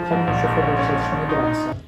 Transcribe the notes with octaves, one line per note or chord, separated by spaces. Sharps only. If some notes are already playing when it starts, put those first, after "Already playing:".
Already playing: F3
G#2
A#1
G#2
C#4
C#4
C#4
C#4
D#4
D#4